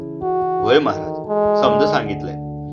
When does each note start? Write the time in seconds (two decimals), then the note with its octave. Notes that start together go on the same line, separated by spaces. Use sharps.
0.22 F#4
0.87 D#3
1.28 G#3